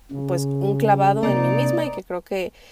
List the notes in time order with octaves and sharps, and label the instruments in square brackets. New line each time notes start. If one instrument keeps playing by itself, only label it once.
[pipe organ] C#3
[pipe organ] C3 [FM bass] A#3 [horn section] D#4 D5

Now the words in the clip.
pues un clavado en mí misma y que creo que